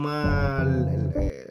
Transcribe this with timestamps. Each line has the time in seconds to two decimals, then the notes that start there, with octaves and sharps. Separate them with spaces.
0.24 F1 B1 G2 F#3
0.58 F2 C#3 E3 F3
1.15 E1 B1 D4